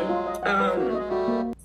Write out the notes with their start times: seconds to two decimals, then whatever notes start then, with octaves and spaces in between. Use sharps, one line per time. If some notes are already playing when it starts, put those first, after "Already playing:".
Already playing: F#3 G#3
0.09 F4
0.27 D#5
0.43 F3 G3 F#5
0.55 F3 G3
0.60 B4
0.66 F#3 G#3
0.77 A#3 F#4
0.87 A3
0.95 G#3 D#5
1.08 G3 A3 F#4
1.28 A#3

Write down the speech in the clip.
um,